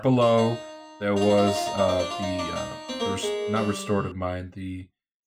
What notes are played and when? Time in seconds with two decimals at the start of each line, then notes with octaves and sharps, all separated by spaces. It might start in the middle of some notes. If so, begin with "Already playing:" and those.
0.22 F4
0.38 D#4
1.17 D#4
1.21 F4
1.30 D#4
1.38 F4
1.47 D#4
1.55 F4
1.66 D#4
1.78 D#4
1.88 C4
2.00 D4
2.10 F4
2.23 D#4
2.39 D4
2.56 D#4
2.89 C4
3.00 A#3
3.23 G#3
3.56 G3